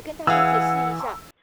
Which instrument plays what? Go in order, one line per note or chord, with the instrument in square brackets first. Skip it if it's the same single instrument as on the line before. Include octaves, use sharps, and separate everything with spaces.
[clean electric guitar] E3 [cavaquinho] G#4 F5 G#5 [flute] F#5 [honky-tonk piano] E6